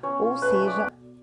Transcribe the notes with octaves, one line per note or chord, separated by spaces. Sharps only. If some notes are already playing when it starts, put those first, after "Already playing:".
C#4 C#5
F4
A3 B4
C#5
A3
D5